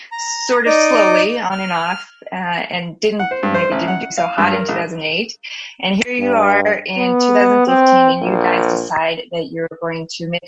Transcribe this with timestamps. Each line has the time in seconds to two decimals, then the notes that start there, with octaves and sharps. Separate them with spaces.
0.12 A#5
0.66 D#4 D5 D#5 D6
1.51 F6
3.19 F#5
3.31 C5
3.43 G2
3.54 C5
3.72 A1
3.88 F#5
4.18 F5
4.38 G2
4.53 A#4
4.69 A#1
6.19 G2
6.97 B3
7.68 C4
8.21 A#1